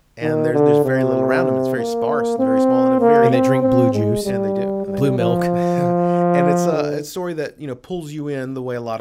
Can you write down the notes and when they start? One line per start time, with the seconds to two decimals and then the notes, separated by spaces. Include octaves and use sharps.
0.22 D#3
0.54 D3
0.84 C3
1.77 A#3
2.39 C4
3.01 A#3
3.32 C4
3.63 C4
3.93 G#3
4.24 G3
4.87 G3
5.18 F3
6.73 D3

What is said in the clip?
and there's there's very little around them. It's very sparse and very small and a very And they drink blue juice, and they do and they blue milk. and it's a, a story that you know pulls you in the way a lot